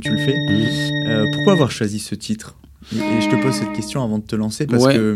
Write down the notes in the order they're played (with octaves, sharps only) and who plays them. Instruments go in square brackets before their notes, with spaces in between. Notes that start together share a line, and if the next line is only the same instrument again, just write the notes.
[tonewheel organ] D3 A#6
[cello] G#3 D#4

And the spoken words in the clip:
tu le fais. Mmh. pourquoi avoir choisi ce titre? Et, je te pose cette question avant de te lancer parce que...